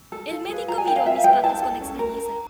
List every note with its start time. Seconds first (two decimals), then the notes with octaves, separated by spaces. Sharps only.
0.12 A4
0.31 F4
0.49 G#4 B4
0.68 F4 A#5
0.78 G#5
0.87 A#4 G5
0.96 F5
1.06 F4 E5
1.24 G#4 B4 G5
1.43 E4 A5
1.62 A4
1.81 C#4
1.99 A#4